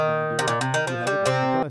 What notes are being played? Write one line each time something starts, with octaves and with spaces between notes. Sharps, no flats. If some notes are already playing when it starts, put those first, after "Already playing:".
Already playing: D#3
C3
A#2
C3
D#3
F3
G3
C3 C4